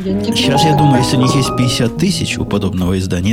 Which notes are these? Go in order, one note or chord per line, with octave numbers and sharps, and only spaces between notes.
G2
A#3
G3
G#5
G1
G#2 G#5
B3
B5
G3
C#6
A#1
B2 D#6
C#4
A#3
E2
A#2
B3
G#3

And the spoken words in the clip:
Я не сейчас думаю, я думаю, если у них есть 50 тысяч у подобного издания,